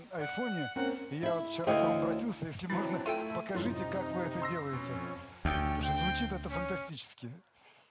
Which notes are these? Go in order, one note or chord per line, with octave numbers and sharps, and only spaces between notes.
D5 F#5
A#3 C4 C#4 F#5
E4 E5
D2 E4 C#5 D#5 F5 G5
E3 F#3 C4 D4 B5 A6
A3 E4 F4 A4 E5 G5 D#7
F#2 A2 C3 F#3 D#4 F4
C6 E6 A#6
F2 B2 C#4
D2 A3 C#4 G5
C4 G5
C#4